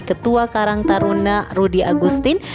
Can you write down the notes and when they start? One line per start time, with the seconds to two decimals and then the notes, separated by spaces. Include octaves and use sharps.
0.85 E4
1.88 D4
2.04 C#4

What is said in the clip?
Ketua Karang Taruna Rudi Agustin